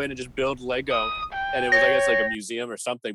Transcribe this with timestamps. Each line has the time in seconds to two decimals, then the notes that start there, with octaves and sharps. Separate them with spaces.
0.91 D#6
1.34 G5
1.72 C#5 A#6